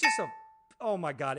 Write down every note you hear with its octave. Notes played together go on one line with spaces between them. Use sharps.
A5 A6 A#6 C#7 E7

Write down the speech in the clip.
just a oh my god,